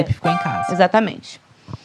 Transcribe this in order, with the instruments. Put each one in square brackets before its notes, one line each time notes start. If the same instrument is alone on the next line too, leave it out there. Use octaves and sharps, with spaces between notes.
[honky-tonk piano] F5 G5 D6